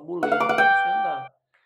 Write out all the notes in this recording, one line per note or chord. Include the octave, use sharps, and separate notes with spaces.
F#5
F5
D6
F#5
G5